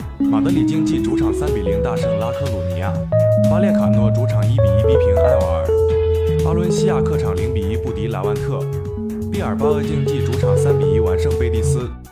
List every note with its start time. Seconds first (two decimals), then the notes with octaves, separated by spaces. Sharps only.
0.20 G#3 C#4
0.44 B2
0.57 D#4
0.69 G#3
0.93 C#2 E4
1.12 E4
1.18 C#2
1.30 F#4
1.43 C#2
1.48 G#4
1.66 E3 B4
1.91 E3
2.03 C#5
2.15 F#2
2.40 F#2
2.64 F#2
2.88 E3
3.12 A2 D#5
3.37 G#3
3.61 G#3
3.85 A2
4.10 A2
4.34 A2
4.58 E2 C#5
4.83 E2 A4
4.95 B4
5.07 E2
5.17 E5
5.25 D#5
5.32 E2 C#5
5.56 E2
5.69 A4
5.80 E2
6.05 E2
6.29 D#3
6.53 G#3
6.70 G#4
6.78 D#3 A4
7.02 E2
7.27 E2
7.50 F#2
7.75 F#2
7.99 C#3
8.24 C#3 G#4
8.48 C#3
8.73 F#2
8.97 A3
9.21 F#2
9.45 A3
9.63 A4
9.69 F#2 G#4
9.94 C#3
10.06 G#4
10.19 F#2
10.43 C#3 B4
10.56 A4
10.67 C#3 G#4
10.83 A4
10.92 E2
11.16 E2
11.40 E2
11.64 C#3